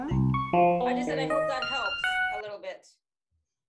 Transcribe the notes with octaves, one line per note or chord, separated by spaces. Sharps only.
C2
C#6
F3
B3
D#3
D#5
F6
F6
F#5